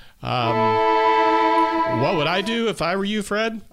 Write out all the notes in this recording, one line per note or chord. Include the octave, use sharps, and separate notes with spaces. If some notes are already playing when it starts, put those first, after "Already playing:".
E4 A4 B5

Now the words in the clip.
um, what would I do if I were you, Fred?